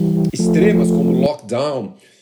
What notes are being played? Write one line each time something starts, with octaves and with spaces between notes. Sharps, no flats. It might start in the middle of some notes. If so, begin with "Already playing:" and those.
Already playing: E3 G3
F3 A3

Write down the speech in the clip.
extremas como lockdown,